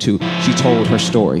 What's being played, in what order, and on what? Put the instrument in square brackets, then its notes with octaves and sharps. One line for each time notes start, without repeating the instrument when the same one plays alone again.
[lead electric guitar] C#2 F3 [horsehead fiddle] E4